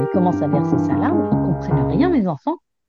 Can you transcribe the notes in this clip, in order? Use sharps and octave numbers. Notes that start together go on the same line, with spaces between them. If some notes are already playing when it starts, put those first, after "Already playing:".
Already playing: G4 A#4
G2
G2
E3
G2
G2
G#3
C#2
C#3
C#2
C#2